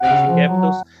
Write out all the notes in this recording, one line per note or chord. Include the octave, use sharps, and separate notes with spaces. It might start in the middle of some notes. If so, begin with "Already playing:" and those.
Already playing: F#5
C#3
F3
F#3